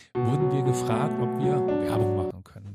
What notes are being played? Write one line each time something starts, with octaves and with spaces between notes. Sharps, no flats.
B2
F#3
B2
A3
B2
F#3
D4
F#3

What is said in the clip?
wurden wir gefragt, ob wir Werbung machen können.